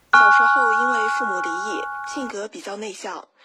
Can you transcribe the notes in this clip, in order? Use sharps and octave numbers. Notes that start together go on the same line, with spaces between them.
G#5 C#6 F6 F#6